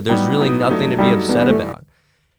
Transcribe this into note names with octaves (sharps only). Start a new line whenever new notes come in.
A2 F#3 G3 B3 D#4
A2 F#3 B3 D#4
G2 F#3 A3 D#4
G2 F#3 G3 A3 D#4
G2 E3 G3 B3
B3
A3